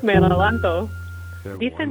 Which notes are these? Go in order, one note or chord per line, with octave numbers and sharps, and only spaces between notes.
D2 G2 D#3 F3 F4 G4
F2 F6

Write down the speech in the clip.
me adelanto. Qué Dicen